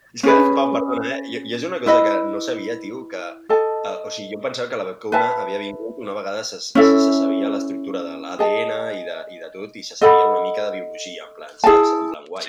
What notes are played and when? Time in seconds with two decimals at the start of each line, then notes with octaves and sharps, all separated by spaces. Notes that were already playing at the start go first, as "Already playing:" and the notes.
0.23 C#4 G#4 B4
1.86 E4 B4 D#5
3.49 A4 D#5 A5
5.12 B4 E5 A5
6.75 C#4 E4 A4 E5
8.39 G#4 D#5 A5
10.01 A4 D#5 F#5 B5
11.64 E4 G#4 D#5 A5